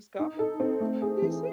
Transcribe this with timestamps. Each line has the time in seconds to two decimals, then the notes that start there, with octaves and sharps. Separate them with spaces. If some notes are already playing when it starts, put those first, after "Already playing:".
0.19 D#4
0.39 A4
0.60 C4
0.80 A3
1.02 G#4
1.22 E3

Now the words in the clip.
escapa. E é isso